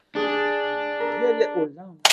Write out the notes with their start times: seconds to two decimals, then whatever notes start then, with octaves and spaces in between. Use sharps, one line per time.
0.15 D4 G#4
1.00 A#4
1.07 A4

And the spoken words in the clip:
אני מגיע לעולם